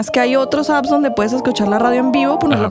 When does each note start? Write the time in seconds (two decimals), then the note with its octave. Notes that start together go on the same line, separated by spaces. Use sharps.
0.06 D4 D#5
0.23 F3 D5
0.39 G#3 D5
0.55 G2 D#5
0.70 D#4 F5
0.86 G3 F5
1.03 A#3 D5
1.18 A#2 C5
1.34 D4 A#4
1.50 D#3 G#4
1.66 G#3 G4
1.82 F2 F4
1.98 D#4
2.14 F3 F4
2.30 A#3 G4
2.46 D5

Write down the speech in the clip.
es que hay otros apps donde puedes escuchar la radio en vivo, pero no la